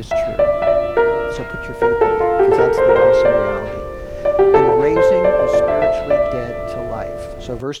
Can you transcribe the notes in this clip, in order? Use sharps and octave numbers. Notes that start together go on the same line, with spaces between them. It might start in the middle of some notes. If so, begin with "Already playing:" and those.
E5
D5
E5
D5
A#4
A#4
A4
F4
G4
A4
A#4
C5
A#4
C5
D5
D5
G4
A4
A4
C5
D5
D5
D5
E5
E5
D5